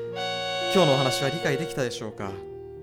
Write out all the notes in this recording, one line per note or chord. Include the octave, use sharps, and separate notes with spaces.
C#5 F#5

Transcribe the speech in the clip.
今日のお話は理解できたでしょうか？